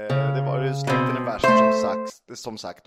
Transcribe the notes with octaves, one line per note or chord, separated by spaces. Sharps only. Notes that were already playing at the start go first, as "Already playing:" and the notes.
C#3
B2 C4
A3 C5 E5